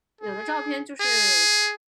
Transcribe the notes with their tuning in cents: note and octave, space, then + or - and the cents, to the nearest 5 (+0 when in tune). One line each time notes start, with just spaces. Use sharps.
G#4 +30
G#4 +10